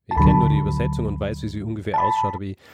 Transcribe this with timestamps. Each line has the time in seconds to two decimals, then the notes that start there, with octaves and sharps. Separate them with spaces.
0.11 A5
0.17 D2 D3 F#3 B5
1.94 A5
1.98 B5